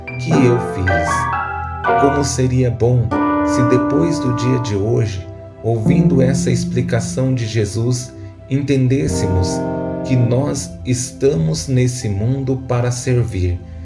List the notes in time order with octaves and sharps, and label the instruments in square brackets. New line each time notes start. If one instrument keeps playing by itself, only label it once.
[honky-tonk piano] D7
F3 A3 G4 A4 B4 D#6
D#3 D5 F5 G5 G6 B6
A#5 C#6 D6 G6 G#6
G5 G#5 E6 F6
A#4 F5 F#5 B5 D6 F#6
[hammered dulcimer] D4 A#4 B4 D5
[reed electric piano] D2 F3
[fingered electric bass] F2 [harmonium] C3 D#3